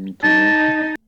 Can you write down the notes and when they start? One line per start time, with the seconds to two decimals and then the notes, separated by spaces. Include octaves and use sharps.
0.23 D#4 A5